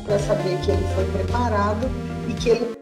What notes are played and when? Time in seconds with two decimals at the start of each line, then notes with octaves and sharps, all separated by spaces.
0.09 D3 C4 E4
0.39 D4 F4
0.63 E2
0.69 F2 D4 F4
0.84 F2
0.90 C4
0.99 E2 G3 A#3
1.14 F2
1.29 F2 G3 A#3
1.89 E2
2.49 F3 A3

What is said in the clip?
para saber que ele foi preparado e que ele